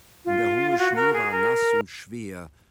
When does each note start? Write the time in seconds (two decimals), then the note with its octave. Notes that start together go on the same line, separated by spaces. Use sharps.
0.25 F4
0.71 F4
0.78 F#4
0.95 A#4
1.13 G#4
1.31 A#4